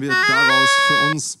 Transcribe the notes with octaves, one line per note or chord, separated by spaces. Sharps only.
F#4
G#4
A#4
C#5